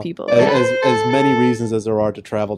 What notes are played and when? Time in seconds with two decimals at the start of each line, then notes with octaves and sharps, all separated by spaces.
0.28 D5
0.40 A4
0.48 B4
0.55 C5
0.82 A4
1.11 A4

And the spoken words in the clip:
people. As, yeah. as as many reasons as there are to travel